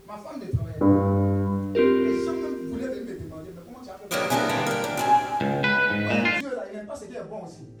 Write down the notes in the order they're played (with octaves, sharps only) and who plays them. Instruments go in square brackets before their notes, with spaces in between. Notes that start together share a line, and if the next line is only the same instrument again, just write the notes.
[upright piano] G2
[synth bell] C4 F4 G4 A#4
[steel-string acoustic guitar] D3 D#3 F#3 G3 A#3 B3
G3 A#3 B3 D4 E4 G#4
D3 G3 A#3 B3 D4
A#4 G5
D4
F#2 C4 G#5
[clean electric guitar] C#2
B4
G#2
A#2
F4